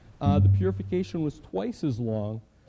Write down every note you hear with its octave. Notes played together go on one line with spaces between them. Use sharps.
G2